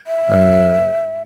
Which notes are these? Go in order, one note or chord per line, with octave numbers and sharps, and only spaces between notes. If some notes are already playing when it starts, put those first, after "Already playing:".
E5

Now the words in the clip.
e,